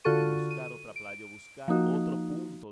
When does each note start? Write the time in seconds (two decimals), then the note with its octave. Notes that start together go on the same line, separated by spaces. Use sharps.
0.04 D3 F4 F#4 A4 C#6 D#7
0.51 D#7
0.96 D7
1.68 F3 A#3 D#4 F#4